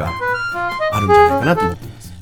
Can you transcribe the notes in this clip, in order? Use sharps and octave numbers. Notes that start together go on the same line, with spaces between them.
C6
B4
F6
F4
C6
D#5
D6
G#4
C#4
G6
A4